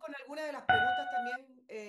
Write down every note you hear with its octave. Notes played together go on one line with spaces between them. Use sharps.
F#5